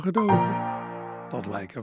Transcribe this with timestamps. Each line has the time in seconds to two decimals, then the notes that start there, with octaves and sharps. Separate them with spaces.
0.17 C6
0.29 A#1 A#2 F3 G5 A#5